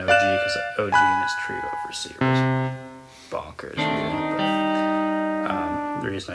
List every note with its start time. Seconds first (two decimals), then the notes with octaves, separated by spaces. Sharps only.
0.08 D5 F5 F#6 E7
0.92 G#5 B5 F#6
2.21 C3
3.77 D#3 A3 C4 D4
4.10 D#4
4.39 G3
5.48 D4